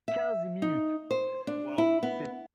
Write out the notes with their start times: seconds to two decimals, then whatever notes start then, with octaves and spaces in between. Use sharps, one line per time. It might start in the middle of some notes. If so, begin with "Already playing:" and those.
0.08 E5
0.62 D#4
1.11 C5
1.47 D4
1.78 E4
2.03 B3